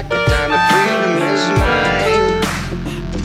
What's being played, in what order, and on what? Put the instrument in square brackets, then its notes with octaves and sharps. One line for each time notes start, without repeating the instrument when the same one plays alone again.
[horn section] A#4 D5
D#5 G5 A5
E3 G3 A3
A3 C#4 D4
D3 D#3 A#3 B4 F5
A4